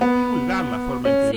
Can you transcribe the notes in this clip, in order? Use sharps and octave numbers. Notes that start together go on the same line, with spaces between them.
B3
C#4